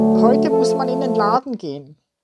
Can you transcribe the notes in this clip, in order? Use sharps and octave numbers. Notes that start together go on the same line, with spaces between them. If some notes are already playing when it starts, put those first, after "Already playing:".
Already playing: D2 D3 F#3 A3
F3 A3 A4